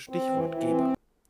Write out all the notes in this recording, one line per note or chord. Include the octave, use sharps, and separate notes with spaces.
C4
E3
E3
C4